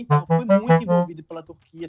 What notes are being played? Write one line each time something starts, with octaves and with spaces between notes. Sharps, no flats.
D3
E3
G3
E3
F3